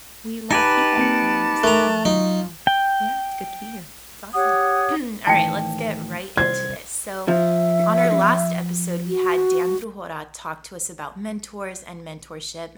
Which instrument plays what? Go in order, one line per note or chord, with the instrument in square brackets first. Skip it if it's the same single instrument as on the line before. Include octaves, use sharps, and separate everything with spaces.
[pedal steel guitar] D#4 G4 B4 [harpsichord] G#5 [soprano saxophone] A5
[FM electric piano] A#3 C4 C#7
[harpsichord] A3 A#5 [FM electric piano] A#4 F#6
[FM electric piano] F#3 [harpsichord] D#4 [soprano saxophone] F4
[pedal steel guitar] G5
[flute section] G4 C#5 F#5 D#6
[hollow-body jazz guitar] A2 D#3 E3 [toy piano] G5 A5
[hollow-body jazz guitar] C2 C5 [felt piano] G#6
[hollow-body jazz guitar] F3 [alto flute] E5
[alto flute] F#4